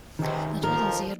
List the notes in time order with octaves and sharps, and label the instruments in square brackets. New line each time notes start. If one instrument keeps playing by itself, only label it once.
[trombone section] C#2 G#2 C3 [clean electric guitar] D#3
[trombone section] D#2 F3 [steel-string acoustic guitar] A#4